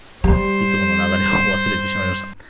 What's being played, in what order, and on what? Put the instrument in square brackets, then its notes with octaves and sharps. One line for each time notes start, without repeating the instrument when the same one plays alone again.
[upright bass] G3 [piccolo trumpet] C5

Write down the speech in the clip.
いつもの流れを忘れてしまいました。